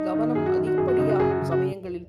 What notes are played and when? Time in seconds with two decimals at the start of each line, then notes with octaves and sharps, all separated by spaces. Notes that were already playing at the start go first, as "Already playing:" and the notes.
Already playing: D#4
0.15 D#3
0.35 F#2 G#4
0.46 F#4
0.57 D#3
0.67 F#4
0.77 F#2 G#4
0.88 F#4
0.98 C#3 D#4
1.09 F#4
1.19 F#2 G#4
1.31 F#4
1.41 C#3
1.51 F#4